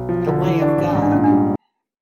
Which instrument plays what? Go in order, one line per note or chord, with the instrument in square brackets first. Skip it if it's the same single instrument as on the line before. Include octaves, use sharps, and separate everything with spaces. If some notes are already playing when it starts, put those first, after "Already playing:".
Already playing: [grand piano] B1
F3
D3
E3
D4
[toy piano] G4
[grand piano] A1 [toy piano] F#4
[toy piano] C#4
[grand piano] G#2
[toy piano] D4
[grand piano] A#2 [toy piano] C#4
[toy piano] D4
[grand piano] G3